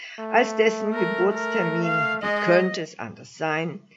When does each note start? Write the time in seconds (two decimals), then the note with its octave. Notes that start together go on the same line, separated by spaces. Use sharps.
0.19 A3
0.93 A#4
1.33 A#4
1.84 F5
2.23 G#3 D#5